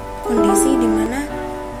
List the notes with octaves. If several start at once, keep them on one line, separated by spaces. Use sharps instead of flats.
G#4
E4
G4